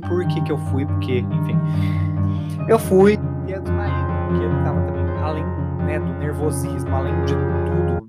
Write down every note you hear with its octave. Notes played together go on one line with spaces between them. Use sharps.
G2 G5
D#3
G2
G2
G2
G2
D#3
D#3
G2
G2
G2
G2
C#3 D#5
F2
C#3
C#3
C#3
F2
C#3 C5
F2
F2
C#3
F2
F2
C5
F2 A#4
C#3
C#3
F2
F2
C#3
C#3
C#3
F2
C#3 G#4
G4
C#3
G4
F2
G#4
D#3 F4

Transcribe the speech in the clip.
por que que eu fui, porque, enfim. Eu fui e eu desmaiei no brinquedo, que tava também, além né, do nervosismo, além de tudo,